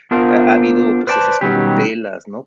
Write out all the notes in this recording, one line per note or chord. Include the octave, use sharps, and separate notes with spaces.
B3 D4 F4 A#4 C5 F5
B4 C5 D5 G5 A5
B2 D#3 F#3 G3 C#4 G4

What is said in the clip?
ha habido pues esas corruptelas, ¿no?